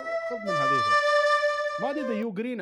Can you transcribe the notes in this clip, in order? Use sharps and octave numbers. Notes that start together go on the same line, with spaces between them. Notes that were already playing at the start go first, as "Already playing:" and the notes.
Already playing: E5
D5
C5